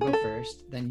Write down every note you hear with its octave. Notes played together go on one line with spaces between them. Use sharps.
G#4
C#4
A4